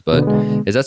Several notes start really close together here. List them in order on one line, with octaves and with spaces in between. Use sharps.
B2 D3 B3 G#3